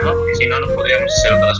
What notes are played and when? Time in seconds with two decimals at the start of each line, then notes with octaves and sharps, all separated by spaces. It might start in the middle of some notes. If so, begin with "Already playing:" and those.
Already playing: A#4
0.67 C5
0.77 C#5
0.88 C5
0.98 C#5
1.09 D#5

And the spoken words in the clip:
¿no? Porque si no, no podríamos hacer otras